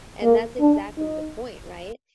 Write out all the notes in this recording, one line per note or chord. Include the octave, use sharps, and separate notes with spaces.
A#3
D4
D#4